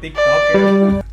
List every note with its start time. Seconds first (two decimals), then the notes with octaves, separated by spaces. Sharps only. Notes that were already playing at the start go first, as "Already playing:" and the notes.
0.16 D5
0.54 G3